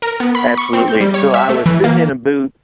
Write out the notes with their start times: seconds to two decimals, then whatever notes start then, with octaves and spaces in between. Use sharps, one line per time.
0.02 A#4
0.20 B3
0.35 B5
0.57 C#6
0.73 C4
0.88 G6
1.00 G3
1.14 C#5
1.34 E5
1.49 A3
1.66 E3
1.84 A#3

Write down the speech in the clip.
Absolutely. So I was sitting in a booth.